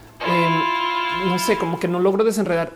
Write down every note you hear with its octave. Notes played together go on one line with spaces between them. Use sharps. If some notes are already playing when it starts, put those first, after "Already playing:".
E4 F4